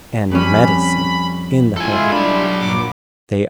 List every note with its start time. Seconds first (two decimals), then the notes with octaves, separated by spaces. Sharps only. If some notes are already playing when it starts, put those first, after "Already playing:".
0.31 F2 G3 C#4 B5
1.77 G#3 E4 F4 A4 G#5
2.12 F#3 G3 D4 B5
2.56 G2 A#2 D6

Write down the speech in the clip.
and medicine in the home. They